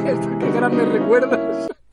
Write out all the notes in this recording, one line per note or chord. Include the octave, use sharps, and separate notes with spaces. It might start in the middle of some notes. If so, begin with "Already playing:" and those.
Already playing: C3 E3 G#3
C3 E3 G#3
D3 G3 B3 D#4 F#4
D3 G3 B3 D#4 F#4
A#3 C#4 E4
A#3 C#4 E4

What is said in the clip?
Esto, qué grandes recuerdos.